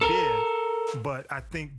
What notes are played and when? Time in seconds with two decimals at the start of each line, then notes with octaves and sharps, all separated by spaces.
0.01 A4 A#4